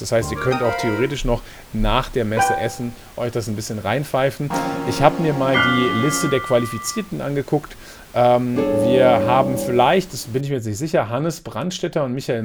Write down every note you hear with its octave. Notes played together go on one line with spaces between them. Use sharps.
D2 D#3 C6
A#4 C#5 D6
D#4 A#4 D#5 G5 A#5 D#6
A#4 C5 F5 B5
A#4
E4
B4 G5
D#3 F3 A#3 C4 C#4
D6 F6 F#6 B6 C7 G7
E2 G3 D4 G#4 A4 C#5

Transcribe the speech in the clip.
Das heißt, ihr könnt auch theoretisch noch nach der Messe essen, euch das ein bisschen reinpfeifen. Ich habe mir mal die Liste der Qualifizierten angeguckt. Ähm, wir haben vielleicht, das bin ich mir jetzt nicht sicher, Hannes Brandstetter und Michael